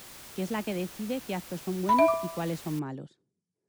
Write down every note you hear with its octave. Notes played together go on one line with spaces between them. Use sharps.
B5
E5
D6